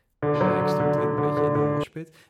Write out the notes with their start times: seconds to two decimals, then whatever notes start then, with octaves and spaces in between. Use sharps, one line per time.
0.22 D3
0.41 F#3
0.61 D3
0.80 D3
0.98 D3
1.18 D3
1.37 D3
1.55 D3